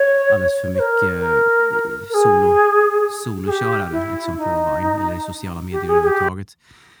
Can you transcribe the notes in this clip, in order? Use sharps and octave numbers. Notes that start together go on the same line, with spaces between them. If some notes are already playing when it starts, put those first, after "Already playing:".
Already playing: C#5
C#5
A#4
A#4
A#4
G#4
G#4
G4
E4
D#4
G4
G#4
G#4
G4